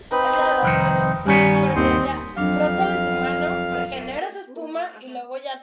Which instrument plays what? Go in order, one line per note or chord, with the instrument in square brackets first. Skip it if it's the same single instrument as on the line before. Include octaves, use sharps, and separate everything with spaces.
[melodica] C4 D#4 [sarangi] B4
[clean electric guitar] C2 F2 D#3
[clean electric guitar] G2 D#3 B3 [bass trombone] G3 [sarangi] C#4
[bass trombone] D#2 [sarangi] C4 [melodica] C5 D#5 C6
[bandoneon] F2 F5 [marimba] F#3 D4